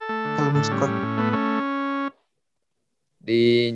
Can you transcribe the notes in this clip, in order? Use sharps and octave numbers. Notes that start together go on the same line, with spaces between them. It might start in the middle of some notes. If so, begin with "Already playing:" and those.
Already playing: A4
A3
D3
D3
A2 A4
G3 C#4
A2
A2
A3 B3
A3 C#4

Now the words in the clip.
Callum Scott. di